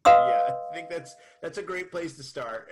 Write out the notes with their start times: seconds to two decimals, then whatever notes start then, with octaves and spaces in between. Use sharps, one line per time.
0.05 B4 D#5 F5 C6 D#6 E6